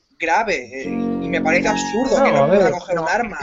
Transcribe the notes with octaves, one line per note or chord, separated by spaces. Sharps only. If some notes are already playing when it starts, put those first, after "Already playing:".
F#1 A#3
G#5 A#5
A3 C#5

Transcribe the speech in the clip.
grave. eh, y me parece absurdo No, que no a ver, pueda coger No, un arma.